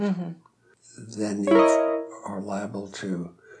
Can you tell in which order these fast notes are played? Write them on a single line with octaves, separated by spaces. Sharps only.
C#5 E4 A#4 D#5